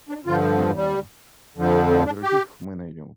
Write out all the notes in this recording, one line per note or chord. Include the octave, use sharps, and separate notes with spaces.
D4
G2 D3 F3 F4
C4
G3
F2 D3 F3
C4
D4
G4